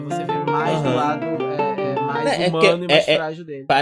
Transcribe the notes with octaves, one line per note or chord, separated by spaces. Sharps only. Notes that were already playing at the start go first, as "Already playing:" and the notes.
Already playing: D3
F3 F4
A4
D3
A#4
A#3
A4
C3 D4
D4
A#3
E4
C3
G4
G3 A4
G4
C3
A4
A#3
A#4